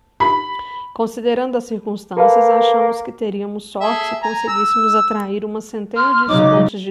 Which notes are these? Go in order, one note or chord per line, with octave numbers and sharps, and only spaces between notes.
B5
A#3 A4 B4 F5
G#4 A4 E5
G#5 A#5
E6
C6 F6
C#3 F#3 D#4 D6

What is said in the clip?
Considerando as circunstâncias, achamos que teríamos sorte se conseguíssemos atrair uma centena de estudantes de